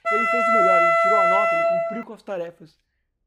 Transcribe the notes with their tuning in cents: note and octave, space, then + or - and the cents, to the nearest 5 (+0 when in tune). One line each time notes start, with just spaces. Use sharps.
E5 +30